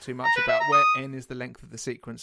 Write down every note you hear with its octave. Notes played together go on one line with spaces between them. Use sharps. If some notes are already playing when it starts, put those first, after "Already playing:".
A#5
B4
E5
A#5
D#6